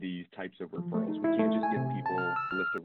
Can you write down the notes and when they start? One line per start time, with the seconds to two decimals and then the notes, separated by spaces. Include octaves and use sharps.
0.78 F3
0.94 A3
1.08 D#4
1.24 E4
1.39 A3
1.63 G#5
1.76 C3
2.06 A5
2.18 F6
2.36 E6
2.51 F6